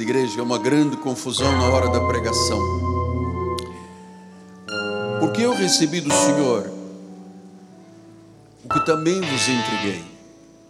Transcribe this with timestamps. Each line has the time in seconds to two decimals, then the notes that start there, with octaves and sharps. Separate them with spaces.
0.03 D#4
1.37 F2 B2 C6
4.68 G#2 F6
4.99 A#2
5.51 B3 C#4 D#4 G5
6.10 F#3 D4 B4 D#5 E5
8.71 E6
9.23 A2 A4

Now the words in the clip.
igrejas, é uma grande confusão na hora da pregação. Porque eu recebi do Senhor o que também vos entreguei,